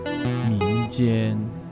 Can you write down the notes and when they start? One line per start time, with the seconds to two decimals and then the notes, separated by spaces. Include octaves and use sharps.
0.06 D4
0.25 B2
0.61 G#4